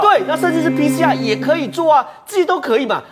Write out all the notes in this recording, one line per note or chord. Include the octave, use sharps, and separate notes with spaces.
C#3 C4